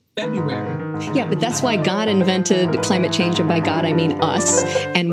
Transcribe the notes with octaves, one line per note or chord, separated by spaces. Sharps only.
D#3 B4
G#2
G#2
D#3
D#3
G#2
G#2
D#3
F3
G#2
G#2 E5
D#5
F3 D5
F3 C#5
G#2
G#2 C5
F3
E3
G#2 A#4
G#2 B4
E3
E3
G#2
G#2
E3
G2
F3
G2
D3
G2 B4
F3 D5
G2 B4
D3 C5
C5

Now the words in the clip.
February. Yeah, but that's why God invented climate change, and by God I mean us, and